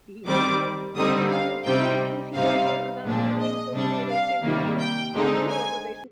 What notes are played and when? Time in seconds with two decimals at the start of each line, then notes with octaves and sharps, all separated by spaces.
0.26 D#3 G3 C4 D6
0.96 D3 G3 C4 D#4 D#6
1.31 F5
1.65 C3 G3 C4 D#4 G5
2.34 C3 G3 C4 D#4 F5
3.05 A#2 F3 G#3 D4
3.40 D#5
3.74 C3 G3 D4
4.09 F5
4.44 C3 D#3 G3 A#3
4.80 G5
5.14 D3 G#3 C4 D#4
5.49 G#5